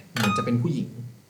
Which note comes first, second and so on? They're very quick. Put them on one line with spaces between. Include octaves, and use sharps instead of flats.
F#6 F6 D#6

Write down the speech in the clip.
เหมือนจะเป็นผู้หญิง